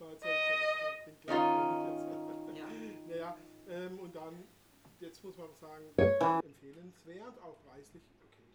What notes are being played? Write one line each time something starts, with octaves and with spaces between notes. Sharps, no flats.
D#5
D#3 C#4 D#4 F4
C#5
E3